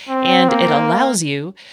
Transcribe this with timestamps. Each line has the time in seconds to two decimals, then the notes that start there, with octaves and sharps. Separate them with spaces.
0.09 C4
0.49 A#3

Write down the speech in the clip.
and it allows you